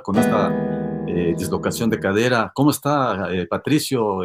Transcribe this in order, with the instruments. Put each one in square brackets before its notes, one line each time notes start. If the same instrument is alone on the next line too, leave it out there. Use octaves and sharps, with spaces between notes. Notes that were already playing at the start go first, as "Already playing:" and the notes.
[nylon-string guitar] D#2 E3 G#3 B3 E5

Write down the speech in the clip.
con esta eh, dislocación de cadera. ¿Cómo está eh, Patricio?